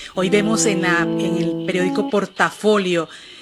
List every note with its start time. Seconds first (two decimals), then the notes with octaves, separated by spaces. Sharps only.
0.17 E3 C4
0.92 A3
1.75 C#4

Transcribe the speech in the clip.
Hoy vemos en, la, en el periódico Portafolio